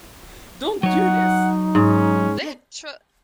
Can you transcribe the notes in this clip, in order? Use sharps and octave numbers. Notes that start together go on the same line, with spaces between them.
F#3 D#4 C#5 F#5
G#2 C#4